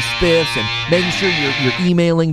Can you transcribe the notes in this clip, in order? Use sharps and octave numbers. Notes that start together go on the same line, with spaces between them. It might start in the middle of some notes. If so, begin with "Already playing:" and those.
Already playing: A#2
A#2
A2
G2
A2
A#2